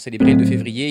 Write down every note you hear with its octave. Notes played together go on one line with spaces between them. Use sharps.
A2 F#3 A3 C4